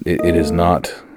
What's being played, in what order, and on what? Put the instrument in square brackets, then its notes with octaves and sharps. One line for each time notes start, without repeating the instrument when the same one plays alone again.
[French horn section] A3 A#3 [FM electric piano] D#5